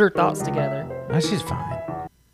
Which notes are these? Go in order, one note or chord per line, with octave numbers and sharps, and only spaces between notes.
D#3
G3
C#2
E5
F1
C5
A#4
E3
B5
G#5
E5
E2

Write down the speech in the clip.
her thoughts together. Oh, she's fine,